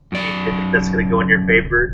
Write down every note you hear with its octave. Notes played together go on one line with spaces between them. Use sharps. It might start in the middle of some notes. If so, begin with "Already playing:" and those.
F#2 D5